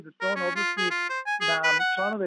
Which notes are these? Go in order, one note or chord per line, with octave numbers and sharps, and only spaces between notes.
A#4
C#4
F4
G#4
F4
C5
G#5
G#4
B4
F#5
F#5